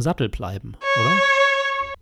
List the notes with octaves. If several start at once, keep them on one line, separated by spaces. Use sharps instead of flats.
C#5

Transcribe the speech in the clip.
Sattel bleiben, oder?